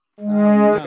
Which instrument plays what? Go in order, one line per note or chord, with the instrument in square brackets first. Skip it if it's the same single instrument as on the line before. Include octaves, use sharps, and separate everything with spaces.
[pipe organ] G#3